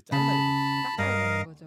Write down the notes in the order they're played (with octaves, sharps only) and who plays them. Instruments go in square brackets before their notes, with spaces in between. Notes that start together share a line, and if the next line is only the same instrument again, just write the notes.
[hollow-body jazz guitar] C#3 [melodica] A5 B5
[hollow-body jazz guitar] G2 [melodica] A#4 D#5 F5